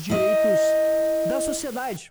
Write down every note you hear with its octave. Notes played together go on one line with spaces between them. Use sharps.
E4 D#5